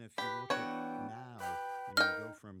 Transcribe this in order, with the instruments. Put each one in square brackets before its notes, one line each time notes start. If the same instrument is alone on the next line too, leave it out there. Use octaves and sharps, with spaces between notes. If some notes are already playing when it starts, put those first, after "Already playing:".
[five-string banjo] G4 [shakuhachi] B4 [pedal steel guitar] B5
[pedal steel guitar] E3 B3 D4 [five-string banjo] F#4 C#5 [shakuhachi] G5
[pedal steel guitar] B4 [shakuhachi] G5
[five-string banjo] D#4 G5 [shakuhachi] A#4 [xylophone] F6